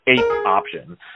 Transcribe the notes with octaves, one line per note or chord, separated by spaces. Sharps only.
A#4
G#4